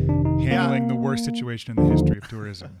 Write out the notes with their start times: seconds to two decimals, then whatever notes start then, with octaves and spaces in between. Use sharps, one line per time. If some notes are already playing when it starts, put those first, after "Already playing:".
Already playing: G1 F2 C3 D#3
0.09 D4
0.25 D#4
0.51 A#3
1.77 D#2 D3 F3 D4
1.91 D#4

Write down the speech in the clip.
handling the worst situation in the history of tourism.